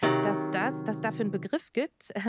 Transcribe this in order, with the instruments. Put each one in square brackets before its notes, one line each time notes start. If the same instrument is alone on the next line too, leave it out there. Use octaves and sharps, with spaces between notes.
[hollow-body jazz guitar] C3 D#3 F#3